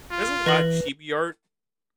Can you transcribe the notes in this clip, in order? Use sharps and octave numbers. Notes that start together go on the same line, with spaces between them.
F4
E3 B4 A#6 F#7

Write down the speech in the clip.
There's a lot of chibi art